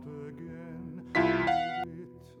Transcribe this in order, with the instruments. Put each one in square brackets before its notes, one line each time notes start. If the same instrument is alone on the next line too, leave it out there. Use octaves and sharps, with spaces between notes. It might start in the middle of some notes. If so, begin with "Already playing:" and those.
[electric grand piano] C2 E4 F4 B6
F5 F#5